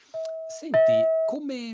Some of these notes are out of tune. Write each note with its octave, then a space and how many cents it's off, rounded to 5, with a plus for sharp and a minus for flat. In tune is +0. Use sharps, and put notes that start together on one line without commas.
E5 -35
E5 -35